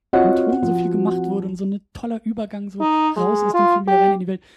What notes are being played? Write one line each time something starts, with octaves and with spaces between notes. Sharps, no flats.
C4 F4 F#4 C#5 D#5 F#5
F3
D#4
G#3
F4
G4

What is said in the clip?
im Ton so viel gemacht wurde und so ein toller Übergang so raus aus dem Film wieder rein in die Welt.